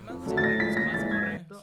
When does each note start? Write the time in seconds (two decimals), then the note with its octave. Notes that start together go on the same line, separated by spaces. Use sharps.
0.09 F2
0.26 D3 F#3 A3
0.37 A6
0.43 A2 A#6
0.60 F3 G#3 B6
0.77 D#2 A#6
0.94 C#3 E3 G#3 A6
1.11 G#2 G#6